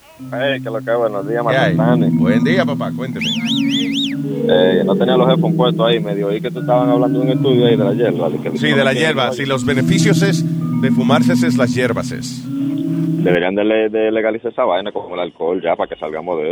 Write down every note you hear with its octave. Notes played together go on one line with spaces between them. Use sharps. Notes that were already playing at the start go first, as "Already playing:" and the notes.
C3 C4
D3 D4
D3 D4
E3 E4
C4
B2 B3
A#3
B3
A#3
B2 B3
A3
A#3
C#3 C#4
D3 D4
G#3 G#4
B4
A#3 A#4
G#3 G#4
G3 G4
F#3 F#4
F#3 F#4
F3 F4
E3 E4
D#3 D#4
D3 D4
C#3 C#4
D3 D4
D#3 D#4
D3 D4
C3 C4
B2 B3
A#3
A3
A3
A#3
B2 B3
C3 C4
E3 E4
D#3 D#4
D3 D4
B2 B3
A#3
A#3
B2 B3
A#3
B2 B3
B2 B3
C3 C4
C#3 C#4
D#3 D#4
E3 E4
D#3 D#4
F3 F4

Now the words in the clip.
Hey, que lo que buenos días. Buen día, papá, cuénteme. Eh, no tenía los headphones puestos ahí, medio oí que tú estaban hablando de un estudio ahí de la hierba. que- Sí, de la hierba. Si los beneficios es de fumarse es las hierbas es. Deberían de, le- de legalizar esa vaina como el alcohol ya para que salgamos de